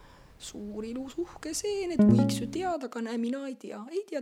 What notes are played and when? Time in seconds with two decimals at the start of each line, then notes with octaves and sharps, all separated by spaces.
1.99 G#3
2.09 A#2
2.18 C#4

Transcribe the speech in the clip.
suur ilus uhke seen, et võiks ju teada, aga näe, mina ei tea, ei tea